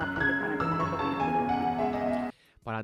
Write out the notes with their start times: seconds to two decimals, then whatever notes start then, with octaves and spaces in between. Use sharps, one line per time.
0.01 F#2 F#6
0.16 F#6
0.20 C#3 G#6
0.40 G#3
0.60 E3 E6
0.72 B5
0.80 F#2 C#6
0.99 C#3 A5
1.20 E2 G#5
1.39 B2
1.49 F#5
1.59 E2
1.78 G#3 E5
1.93 E2 D#5
2.08 E5